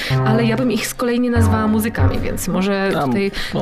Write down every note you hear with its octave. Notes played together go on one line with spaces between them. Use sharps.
C3
F#2
F#2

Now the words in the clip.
Ale ja bym ich z kolei nie nazwała muzykami, więc może Tam, tutaj no.